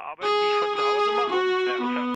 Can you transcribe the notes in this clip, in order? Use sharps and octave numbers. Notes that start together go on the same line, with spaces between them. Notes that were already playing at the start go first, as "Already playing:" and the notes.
G#4
G#4
F#4
B3